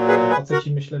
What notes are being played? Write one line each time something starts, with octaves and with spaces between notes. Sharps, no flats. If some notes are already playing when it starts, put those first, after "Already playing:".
Already playing: A#2 F#3
G#4 B4
G#4 B4
F#4 A#4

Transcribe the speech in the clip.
Faceci myślę